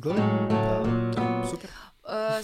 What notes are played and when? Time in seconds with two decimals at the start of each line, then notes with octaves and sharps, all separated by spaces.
0.10 G3
0.16 A2 F#3 G#3
0.50 A2 F#3 A3
0.84 A#2 F#3
1.17 A#2 F#3 B3